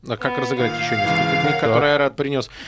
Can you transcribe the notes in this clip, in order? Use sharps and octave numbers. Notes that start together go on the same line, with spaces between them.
B3
A#2 D#3 F5
C#2 G#2 E3
A#4 C#5 F#5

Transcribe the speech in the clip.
А Как разыграть еще несколько книг, которые Айрат принес.